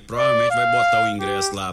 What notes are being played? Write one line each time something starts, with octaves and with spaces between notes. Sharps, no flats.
D5
F5
G4